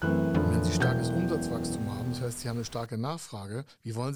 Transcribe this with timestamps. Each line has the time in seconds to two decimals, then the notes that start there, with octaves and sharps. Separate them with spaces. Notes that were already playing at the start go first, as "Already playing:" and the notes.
0.02 F#2 E3 A3 C4 B4 F#6
0.34 F2 D3 F3 E4
0.80 E1 B2 G6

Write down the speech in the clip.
Und wenn Sie starkes Umsatzwachstum haben, das heißt, Sie haben eine starke Nachfrage, wie wollen